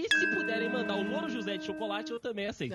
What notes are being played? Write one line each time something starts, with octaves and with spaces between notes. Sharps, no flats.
F#3 G#3 D#4 E4 G6 G#6 E7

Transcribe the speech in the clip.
E se puderem mandar o Louro José de chocolate, eu também aceito.